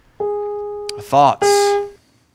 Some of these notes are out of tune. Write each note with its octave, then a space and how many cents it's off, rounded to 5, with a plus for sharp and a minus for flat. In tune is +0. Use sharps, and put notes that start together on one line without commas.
G#4 -10
G#4 -45